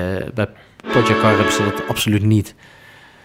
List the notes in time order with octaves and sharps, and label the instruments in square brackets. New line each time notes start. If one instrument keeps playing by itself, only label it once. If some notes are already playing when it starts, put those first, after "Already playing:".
[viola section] A3 D4 E4 F#4 A4 C#5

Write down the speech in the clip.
eh bij Pogacar hebben ze dat absoluut niet.